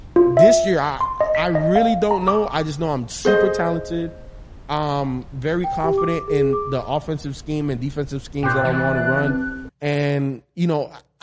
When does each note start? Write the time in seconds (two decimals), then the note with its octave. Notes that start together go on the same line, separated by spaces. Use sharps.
0.16 F4
0.37 E5
1.01 C6
1.21 D#5
1.35 B6
1.55 D#5
1.76 F5
2.11 A#5
2.28 D6
3.25 G#4 C5 D#5
5.64 G5
5.84 G4
5.98 D6
6.28 G#4
6.53 D6
8.43 A#2 D4 G4 C5 F#6
8.65 E3 C4